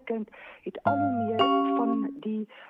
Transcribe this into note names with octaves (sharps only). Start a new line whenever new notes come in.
G#2 F5
C#4 G4 F5 C#6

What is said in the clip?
kind het al hoe meer van die